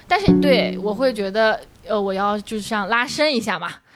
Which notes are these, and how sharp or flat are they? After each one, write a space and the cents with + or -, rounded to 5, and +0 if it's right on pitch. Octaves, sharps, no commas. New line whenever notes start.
F#3 -10 D4 -25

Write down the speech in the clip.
但是对我会觉得，呃，我要就是这样拉伸一下嘛。